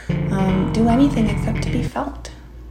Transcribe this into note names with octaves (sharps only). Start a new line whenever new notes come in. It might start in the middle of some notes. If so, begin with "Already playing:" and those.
F1 D3 F3
F3
F1 D#3
F1
D#3
F1 D3
D3
D#3